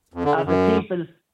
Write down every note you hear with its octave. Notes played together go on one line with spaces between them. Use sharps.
F2
D3
C#3
F#2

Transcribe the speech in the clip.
are the people